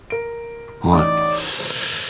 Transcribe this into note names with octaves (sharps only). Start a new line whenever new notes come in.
A#4 D7
A1 D#4 D5 D#6